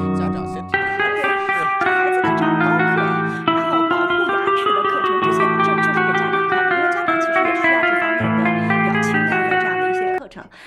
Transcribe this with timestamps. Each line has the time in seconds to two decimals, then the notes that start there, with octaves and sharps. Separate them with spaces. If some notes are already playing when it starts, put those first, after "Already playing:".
Already playing: F#2 D#3 F#4
0.74 G4
1.00 G#4
1.24 G4
1.49 G4
1.81 F4
1.86 F#4
2.24 A2 E3 E4
2.42 D#4
2.60 F4
2.79 F#4
2.98 G4
3.48 E4
3.73 E4
3.91 F4
4.10 F4
4.29 G4
4.47 G4
4.66 G#4
4.85 G4
5.04 F#4
5.22 A2 E3 F#4
5.40 G4
5.60 G4
5.78 G4
5.97 F#4
6.15 G4
6.33 G4
6.52 F#4
6.71 F4
7.08 E4
7.36 F#4
7.45 F4
7.64 E4
7.83 F4
8.02 E4
8.20 A2 E3
8.45 F4
8.70 G4
8.95 G#4
9.14 G4
9.32 F#4
9.51 F#4